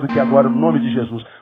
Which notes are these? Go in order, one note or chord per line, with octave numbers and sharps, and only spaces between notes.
A#3 G5 C6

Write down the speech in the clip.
do que agora, no nome de Jesus.